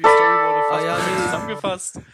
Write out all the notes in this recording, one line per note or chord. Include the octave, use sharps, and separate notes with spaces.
A4 D5 B5